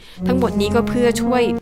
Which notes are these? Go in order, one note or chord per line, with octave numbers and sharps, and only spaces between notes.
F1 F2 F#3
F#1 F2 G#3
D2
F#1 F2 A#3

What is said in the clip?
ทั้งหมดนี้ก็เพื่อช่วย